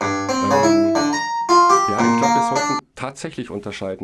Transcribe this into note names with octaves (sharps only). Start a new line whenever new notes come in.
G2
C4
C#3
E4
D3
A#5
F4
G4
A#2
A#3
D4